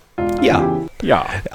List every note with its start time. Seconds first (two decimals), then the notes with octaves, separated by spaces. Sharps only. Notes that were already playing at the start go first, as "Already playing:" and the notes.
0.18 E1 F4
0.38 F4
0.49 E2 C#3 E3
0.59 E4 G4